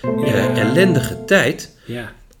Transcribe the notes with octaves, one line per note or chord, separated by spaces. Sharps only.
B2 A3 C5
D5
C5
F5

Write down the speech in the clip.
uh, ellendige tijd. Ja.